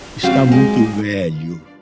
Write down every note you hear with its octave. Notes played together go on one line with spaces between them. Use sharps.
C#3 G3 C4 F#4 F5
C3
G#3